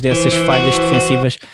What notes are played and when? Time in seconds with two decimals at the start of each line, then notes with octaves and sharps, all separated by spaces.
0.11 E3 C5
0.32 E3
0.53 F#4
0.73 E3
0.94 F#4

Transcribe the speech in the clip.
dessas falhas defensivas